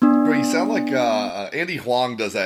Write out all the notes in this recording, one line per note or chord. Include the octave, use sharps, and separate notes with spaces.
B3 D4